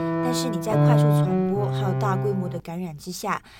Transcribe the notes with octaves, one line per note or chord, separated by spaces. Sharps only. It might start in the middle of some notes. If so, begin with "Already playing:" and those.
Already playing: E3
D3
F#3
C3